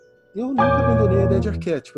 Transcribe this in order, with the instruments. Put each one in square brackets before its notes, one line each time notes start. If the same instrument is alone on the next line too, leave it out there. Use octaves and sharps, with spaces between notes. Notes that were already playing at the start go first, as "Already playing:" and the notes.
[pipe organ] E2 [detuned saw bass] A#2 [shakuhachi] C#5 [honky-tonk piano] G#5 D6 G6